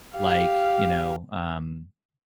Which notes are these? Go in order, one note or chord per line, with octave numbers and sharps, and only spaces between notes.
G4 F5